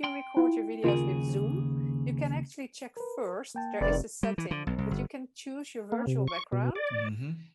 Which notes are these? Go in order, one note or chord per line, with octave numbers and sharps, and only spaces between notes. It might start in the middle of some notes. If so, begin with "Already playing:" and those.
G5 C6
E4 F4 F5
D#2 C#3 F4 G#4 A#4
A#4 B4
A#3 G5 A5
F1 D#3 B4 D5
G3
E3
D3
B1
C2
G1
A#3
C3
C#6
B2
D5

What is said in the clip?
you record your videos with zoom you can actually check first there is a setting that you can choose your virtual background. Mm-hmm.